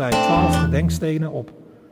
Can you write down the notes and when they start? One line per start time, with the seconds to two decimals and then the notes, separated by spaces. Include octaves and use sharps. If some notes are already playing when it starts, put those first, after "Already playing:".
0.12 A3 C4 D4
0.36 E2
0.53 D4